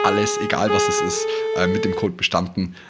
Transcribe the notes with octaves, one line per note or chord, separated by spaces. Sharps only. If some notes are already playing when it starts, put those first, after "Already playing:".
Already playing: G#4
G#4
A4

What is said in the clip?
alles, egal was es ist, äh, mit dem Code bestanden.